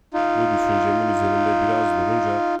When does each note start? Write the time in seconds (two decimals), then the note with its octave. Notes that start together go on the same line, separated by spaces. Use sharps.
0.14 D#4 F4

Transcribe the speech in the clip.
Bu düşüncemin üzerinde biraz durunca